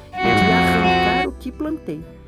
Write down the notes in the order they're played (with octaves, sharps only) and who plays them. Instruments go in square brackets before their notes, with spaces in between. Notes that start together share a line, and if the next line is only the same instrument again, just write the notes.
[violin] F#4
[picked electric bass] A#2
G#2
F#2
F2
[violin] F#4